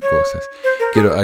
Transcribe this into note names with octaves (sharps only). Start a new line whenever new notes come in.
C#5
C5
A#4
G#4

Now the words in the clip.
cosas. Quiero,